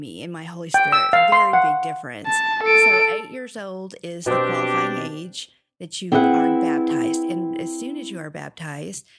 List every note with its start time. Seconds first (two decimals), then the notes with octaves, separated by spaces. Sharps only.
0.74 G5
0.92 E6
1.13 F5
1.32 C6
1.53 F#5
2.27 A5
2.64 A4 D7
4.26 B2 C4 D4 G4
6.12 C4 E4 G#4 B4 D#5 F#5